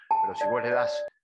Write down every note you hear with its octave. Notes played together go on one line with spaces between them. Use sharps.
A5
D5
D5